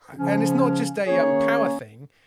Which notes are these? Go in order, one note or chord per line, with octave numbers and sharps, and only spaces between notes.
C#3 F3 C#4
D#3 A#3 C#4 G#4 C#5